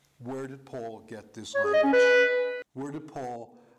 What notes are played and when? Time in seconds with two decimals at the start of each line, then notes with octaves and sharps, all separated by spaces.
1.55 C#5
1.64 G#4
1.74 D#5
1.83 C#4
1.93 B4